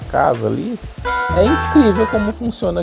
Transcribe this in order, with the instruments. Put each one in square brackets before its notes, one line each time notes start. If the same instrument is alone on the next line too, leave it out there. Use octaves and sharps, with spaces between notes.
[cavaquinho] B4 F5 F#5
[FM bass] E2
[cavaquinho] A4 C#5 G5
B4 D#5
F5